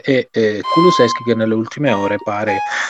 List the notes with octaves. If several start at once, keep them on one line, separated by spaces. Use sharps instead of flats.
C6
A#5
G#5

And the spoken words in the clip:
e eh, Kuluseschi che nelle ultime ore pare